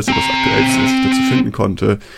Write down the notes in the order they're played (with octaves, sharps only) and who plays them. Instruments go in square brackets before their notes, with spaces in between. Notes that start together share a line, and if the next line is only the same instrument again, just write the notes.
[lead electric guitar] C4 A#5